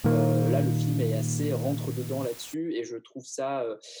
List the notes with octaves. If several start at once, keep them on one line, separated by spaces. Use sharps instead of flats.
A#2 D#3 A#3